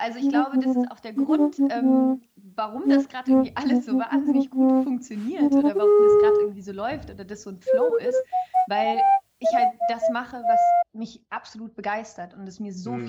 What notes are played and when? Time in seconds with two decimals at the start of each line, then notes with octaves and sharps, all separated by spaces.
0.21 C#4
0.32 D4
0.53 C4
0.64 C4
0.74 B3
1.16 C#4
1.28 D#4
1.38 D4
1.58 C#4
1.75 C#4
1.80 C4
2.85 C#4
3.27 C4
3.65 C4
3.69 B3
3.90 C4
4.12 C#4
4.27 D4
4.33 C#4
4.54 C4
5.38 D4
5.50 C#4
5.62 D4
5.75 G4
5.80 G#4
7.67 C5
7.80 B4
7.91 A#4
8.05 B4
8.12 C5
8.33 F#5
8.54 F#5
8.76 G5
8.85 G#5
8.95 G5
9.44 E5
9.52 F5
9.60 F#5
9.81 F5
10.02 E5
10.44 F5